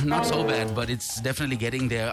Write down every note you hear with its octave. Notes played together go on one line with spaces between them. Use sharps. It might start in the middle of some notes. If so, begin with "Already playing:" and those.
A#3
E2
A#3
A2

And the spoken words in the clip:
not so bad, but it's definitely getting there.